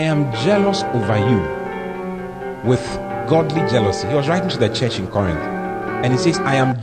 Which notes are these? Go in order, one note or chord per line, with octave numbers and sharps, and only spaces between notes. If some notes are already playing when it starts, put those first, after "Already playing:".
Already playing: A#4
G3
A2 A#4
G3
C3
C3
C5
C3 A#4
F#3
A4
F#3 A#4
F#3
C3
C3
A#2
G3
A#2
G3
G3 A4
G3
A#2
A#2
A2
A2
A2
A2 D4
D#4
F#4
F#3 G4
A2
G4
A2 F#4
F#3
A2 G4
F#4
G4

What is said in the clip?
am jealous over you with godly jealousy. He was writing to the church in Corinth. And he says, I am